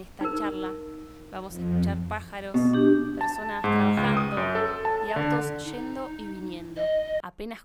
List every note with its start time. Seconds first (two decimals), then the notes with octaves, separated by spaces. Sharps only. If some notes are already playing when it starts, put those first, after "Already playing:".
0.21 D#4 A#4
1.48 F2
2.54 B2
2.74 D4 G4
3.21 A5
3.64 G#2
3.97 C#2
4.17 D#6
4.37 F#2
4.55 A4
4.85 A5
5.16 D3
5.65 D#4
6.76 D#5